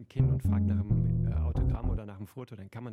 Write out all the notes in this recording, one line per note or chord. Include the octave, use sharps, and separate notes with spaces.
D2 C3
F#2 G#3
D#1 A#2 E3
D#2
F#1 B1 C3
F1